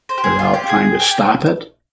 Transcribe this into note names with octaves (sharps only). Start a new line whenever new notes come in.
C5
G4
G#4
F4
G4
G#4
G4